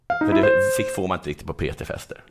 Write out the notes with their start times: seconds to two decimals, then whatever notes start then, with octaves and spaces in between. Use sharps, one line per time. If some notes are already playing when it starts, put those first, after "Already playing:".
0.10 F5
0.21 D#4
0.32 E4
0.43 C5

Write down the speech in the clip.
För det fick, får man inte riktigt på PT-fester.